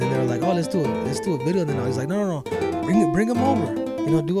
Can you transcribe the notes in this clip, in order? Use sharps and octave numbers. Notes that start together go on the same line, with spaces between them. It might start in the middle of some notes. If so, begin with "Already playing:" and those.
C3 E3 G3 A#4
G4
G4
F4
D4
C4
D4
F2 E3 A3 A#4
A#4
G4
A4
A#4
A#4
A4
G2 E3 A3 G4
A#4
F2 E3 G3 A#3 A4
G4
F4
E4
F4
G2 F3 A3 F4
E4
E4
D4
C4
C4
E4
E4